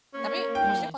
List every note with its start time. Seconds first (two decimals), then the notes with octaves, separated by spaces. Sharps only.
0.14 A#3 C#4
0.55 G5